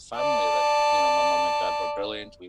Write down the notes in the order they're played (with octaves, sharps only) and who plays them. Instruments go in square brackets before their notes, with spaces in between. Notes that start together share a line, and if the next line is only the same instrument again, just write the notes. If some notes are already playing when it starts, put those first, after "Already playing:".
[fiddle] D5 A5